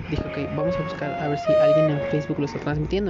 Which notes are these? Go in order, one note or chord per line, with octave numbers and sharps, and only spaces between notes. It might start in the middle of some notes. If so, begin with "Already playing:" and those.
F#2 C#3 F3 A#3 C#4 D#5
C#5
C3 F#3 C#4 F4 F5
D#5
A#2 F3 G#3 C#5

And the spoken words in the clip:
Dije, ok, vamos a buscar a ver si alguien en Facebook lo está transmitiendo.